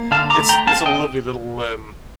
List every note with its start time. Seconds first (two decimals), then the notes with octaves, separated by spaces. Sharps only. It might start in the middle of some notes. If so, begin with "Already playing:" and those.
Already playing: A#3
0.11 D3 F5 A5
0.30 A#5 D6
0.40 A3
0.49 G5 A#5
0.67 C4 F5 A5
0.86 D#5 G5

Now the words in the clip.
it's it's a lovely little um,